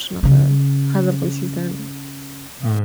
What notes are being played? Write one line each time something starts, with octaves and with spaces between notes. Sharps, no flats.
C#3 C#4